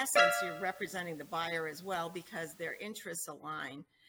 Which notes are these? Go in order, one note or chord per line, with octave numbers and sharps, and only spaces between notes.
D5 F5 E6 F6 G#6 B6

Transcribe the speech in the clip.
essence, you're representing the buyer as well because their interests align.